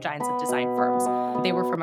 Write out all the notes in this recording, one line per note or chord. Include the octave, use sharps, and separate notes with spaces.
B3 B5
B2
B3
B2
B3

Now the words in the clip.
giants of design firms. They were from